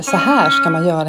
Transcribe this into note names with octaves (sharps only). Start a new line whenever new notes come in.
C#4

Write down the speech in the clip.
så här ska man göra